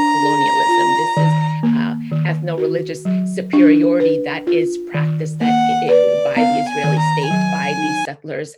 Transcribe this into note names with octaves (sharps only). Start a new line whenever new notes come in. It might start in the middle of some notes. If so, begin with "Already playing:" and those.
Already playing: D4 A#5
G#4
F4
D#3
A#3
D#3
F#4
F#3
D4
B4
F4
D#3
A#3 F#5
B4 D5
B3 F5
G#5
D#3
A#5
F#3 G#5
D#4